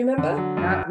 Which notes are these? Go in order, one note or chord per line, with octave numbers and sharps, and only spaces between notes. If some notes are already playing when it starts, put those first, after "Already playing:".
D3
F#3
F#2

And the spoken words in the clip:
you remember? that